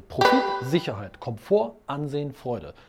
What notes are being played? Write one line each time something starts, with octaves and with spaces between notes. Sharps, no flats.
G4 B4